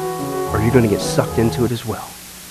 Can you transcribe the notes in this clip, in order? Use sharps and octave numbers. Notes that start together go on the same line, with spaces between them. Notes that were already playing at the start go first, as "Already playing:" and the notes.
Already playing: E3 F#4
C#3
F#4
D#2
F#3 E4
C#4
D#3 B3
D#2 G#4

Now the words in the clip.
or you're going to get sucked into it as well.